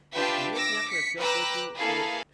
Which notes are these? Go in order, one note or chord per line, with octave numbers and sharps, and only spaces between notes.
D4 F4 G4 B4 E5 G5
D6 E6 A#6
B6 C#7
B4 G5 A#5 D6 E6 F#6
A#3 E4 G#4 A4 B4 F5